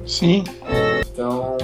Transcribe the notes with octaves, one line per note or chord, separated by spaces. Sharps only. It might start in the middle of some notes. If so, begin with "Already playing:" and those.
E2 G#2 B2 C#4 A4 E6 A#6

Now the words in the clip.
Sim. Então,